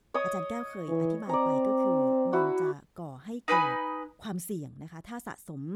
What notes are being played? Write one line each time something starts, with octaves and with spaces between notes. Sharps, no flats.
C#5 D#5 D#6
E3
C4 D5 A#5
E4 F#4
D#4 B4 G#5 B5